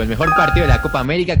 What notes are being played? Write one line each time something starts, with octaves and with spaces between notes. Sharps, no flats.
G5 D#6 F6 G#6